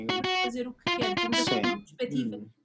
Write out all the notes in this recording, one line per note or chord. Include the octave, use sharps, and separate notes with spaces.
F#4
F#4
F4
F#4
F4
E4
F#4
F4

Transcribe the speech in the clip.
é fazer o que quer. Estamos a falar uma perspectiva uhum.